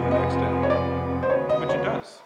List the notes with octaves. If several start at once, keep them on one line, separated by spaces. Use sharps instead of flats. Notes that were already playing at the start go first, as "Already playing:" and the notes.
Already playing: F2 C3 F3 G#3 B3
D#5
C#5
D5
C5
D#2 C#3 F#3 B3 C#5
D#5
C#5